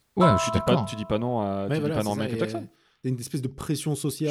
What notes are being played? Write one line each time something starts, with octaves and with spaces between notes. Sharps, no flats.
E5 B5 C6 E6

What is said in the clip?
Ouais, je tu suis dis, pas, d'accord. tu dis pas non à, tu Ouais, dis voilà, pas non à c'est ça, Michael Jackson. euh, Il y a une espèce de pression sociale.